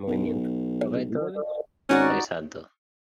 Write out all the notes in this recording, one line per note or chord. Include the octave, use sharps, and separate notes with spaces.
B1
G#1 C#4 D#4 F#4 D5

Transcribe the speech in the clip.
movimiento. Sobre todo- Exacto.